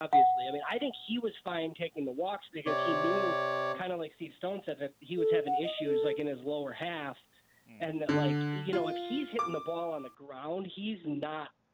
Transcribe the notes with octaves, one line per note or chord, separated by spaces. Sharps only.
F#5
C3 C#5 D5
A4
F#5
D#5
A4
D3
F4
D6